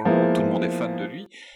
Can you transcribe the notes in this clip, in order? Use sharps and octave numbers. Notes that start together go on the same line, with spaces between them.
F3 G#3 A#3 B3 E4